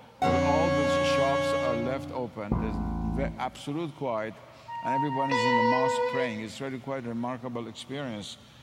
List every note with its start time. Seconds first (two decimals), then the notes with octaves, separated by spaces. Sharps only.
0.22 F2 D3 C#4 F#5
2.51 A1 E2
4.67 A#5
5.31 B4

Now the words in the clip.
Because all the shops are left open, there's absolute quiet, and everyone is in the mosque praying. It's really quite a remarkable experience